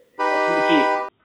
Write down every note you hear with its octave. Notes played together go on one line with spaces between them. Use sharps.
D#4 G4 B4 B5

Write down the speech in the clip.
é um filme que